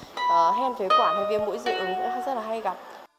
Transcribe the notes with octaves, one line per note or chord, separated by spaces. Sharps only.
B5
D#5
F#4